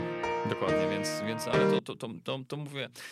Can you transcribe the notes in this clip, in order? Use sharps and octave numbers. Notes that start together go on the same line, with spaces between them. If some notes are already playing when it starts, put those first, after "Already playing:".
Already playing: A#2 F3 D#4 A#4
A#4
D#3 A#3 D#4
D#3 G3 A#3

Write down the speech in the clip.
Dokładnie, więc, więc ale to, to, to, to, to mówię,